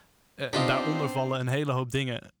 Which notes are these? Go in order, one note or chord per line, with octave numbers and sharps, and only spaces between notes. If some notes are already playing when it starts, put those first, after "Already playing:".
B3 C4 D4 D#4 F4 G4 C5